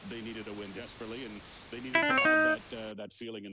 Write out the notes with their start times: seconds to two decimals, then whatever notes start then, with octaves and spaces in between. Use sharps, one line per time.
1.95 E4
2.03 D4
2.10 C4
2.18 C#5
2.25 D#4